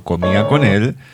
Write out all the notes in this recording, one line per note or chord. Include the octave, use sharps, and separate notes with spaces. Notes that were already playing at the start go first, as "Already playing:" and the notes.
A3 C#5
D2
D3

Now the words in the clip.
comía con él,